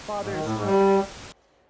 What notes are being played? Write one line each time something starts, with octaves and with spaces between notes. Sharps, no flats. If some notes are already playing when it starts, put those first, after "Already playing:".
G#2
D#3
A2
G#2
G3